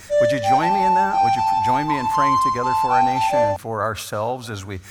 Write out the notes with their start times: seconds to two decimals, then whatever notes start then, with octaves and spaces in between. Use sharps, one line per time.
0.10 D5
0.44 G5
0.61 A5
1.12 G5
1.37 A5
1.63 A5
1.88 C6
1.93 A5
2.13 C6
2.63 A5
2.89 G5
3.15 A5
3.31 D5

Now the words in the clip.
Would you join me in that? Would you join me in praying together for our nation and for ourselves as we